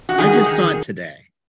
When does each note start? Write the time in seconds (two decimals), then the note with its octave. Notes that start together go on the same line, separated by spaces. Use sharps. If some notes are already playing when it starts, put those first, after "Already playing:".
0.09 F#4
0.18 D#3 G#4
0.46 D#3